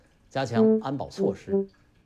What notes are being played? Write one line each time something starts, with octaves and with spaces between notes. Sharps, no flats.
A3
G3
G3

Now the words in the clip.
加强安保措施。